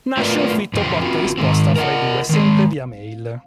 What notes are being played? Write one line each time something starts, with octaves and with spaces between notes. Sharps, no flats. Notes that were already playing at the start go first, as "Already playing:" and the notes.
F#3 A3 F4 A#4 B4 D5
F2 C#3 C5 G5
C4 F4 F#4
G#2 D#3 G#3 C4
A#4 D#5 F#5
D#3 G#3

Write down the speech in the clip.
Nasce un fitto botta e risposta fra i due, sempre via mail.